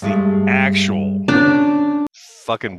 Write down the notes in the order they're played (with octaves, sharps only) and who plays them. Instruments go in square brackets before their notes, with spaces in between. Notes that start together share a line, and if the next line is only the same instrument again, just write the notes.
[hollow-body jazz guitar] G2 G#3 A3
[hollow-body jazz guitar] C#4 [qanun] D4